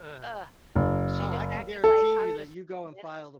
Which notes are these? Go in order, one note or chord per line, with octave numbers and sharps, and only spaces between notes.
F#1
A4